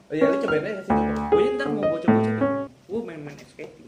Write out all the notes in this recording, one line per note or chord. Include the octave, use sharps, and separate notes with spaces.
C#4
F6
D2
G#4
D3
D#5
A2
C#4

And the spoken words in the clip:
Oh iya, lu cobain aja situ, Bok. Gue ntar mau bocah-bocah pengen, gue main-main skating.